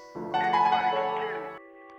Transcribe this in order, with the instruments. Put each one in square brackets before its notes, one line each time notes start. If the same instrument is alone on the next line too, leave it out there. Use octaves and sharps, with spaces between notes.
[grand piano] D2 D3 F3
F#5 A5
G#5 B5
G#5
F#5 A5
A4 C#5